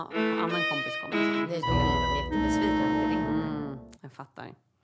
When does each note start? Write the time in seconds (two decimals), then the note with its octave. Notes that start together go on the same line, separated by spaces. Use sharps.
0.11 E3 A3
0.50 D#5
1.11 G#3 E4
1.63 B1 E2 B5
2.31 C2 A#2 A3 D#4